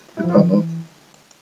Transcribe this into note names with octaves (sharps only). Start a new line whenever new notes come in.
E4
F3
F4
D#3
E3